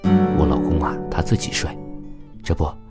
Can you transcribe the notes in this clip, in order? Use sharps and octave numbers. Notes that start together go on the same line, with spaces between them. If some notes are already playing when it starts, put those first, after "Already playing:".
G2 D3 F#3 A3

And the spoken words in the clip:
我老公啊他自己睡，这不，